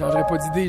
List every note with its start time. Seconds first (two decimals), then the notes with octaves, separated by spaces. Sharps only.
0.03 C#5
0.09 D#5
0.16 G#5